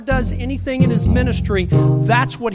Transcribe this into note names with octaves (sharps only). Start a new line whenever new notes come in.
F1
A#2 D#3 F3
C2 F2
C3 D#3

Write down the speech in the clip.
does anything in his ministry, that's what